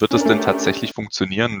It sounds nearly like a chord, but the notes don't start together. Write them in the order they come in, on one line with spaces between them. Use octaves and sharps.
C#4 D4 A#4 A3 G4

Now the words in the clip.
Wird es denn tatsächlich funktionieren?